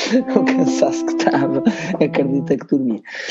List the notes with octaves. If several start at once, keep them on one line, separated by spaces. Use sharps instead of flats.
C4
E4
E3